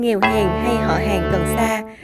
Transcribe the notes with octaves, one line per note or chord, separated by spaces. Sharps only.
D2 A2 A3 G#4 E5